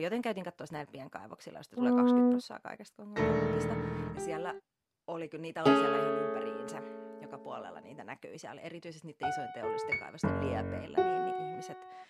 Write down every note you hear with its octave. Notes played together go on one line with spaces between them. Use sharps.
B3
E1 D#3 A3 D4 A4 A#6
G4
A3 C#4 G#4
F#5
A4
C#7
F#1
F#4